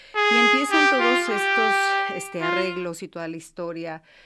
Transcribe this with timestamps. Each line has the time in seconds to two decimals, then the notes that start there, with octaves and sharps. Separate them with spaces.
0.16 G#4
0.71 G4
1.00 F4
1.28 G4
2.41 F4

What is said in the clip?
y empiezan todos estos este, arreglos y toda la historia.